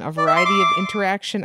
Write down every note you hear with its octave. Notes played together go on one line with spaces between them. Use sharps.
D5
E5
C6
D6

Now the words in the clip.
a variety of interaction